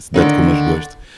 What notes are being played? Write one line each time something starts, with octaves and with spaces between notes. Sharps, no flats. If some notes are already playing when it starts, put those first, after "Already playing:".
D3 D#3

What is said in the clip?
cidade que eu mais gosto,